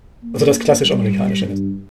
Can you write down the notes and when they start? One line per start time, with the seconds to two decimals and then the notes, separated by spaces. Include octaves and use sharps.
0.24 A#3
0.84 G3
1.43 G2